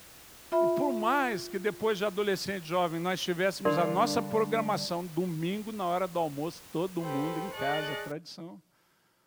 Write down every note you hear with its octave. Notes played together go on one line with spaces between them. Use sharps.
F4 E5 B5
D3 G3 D4 A#4 D5 F5 C6
G4 A4 B4 C5 G5
G#4 D5 D#5 A5 C#6 F#6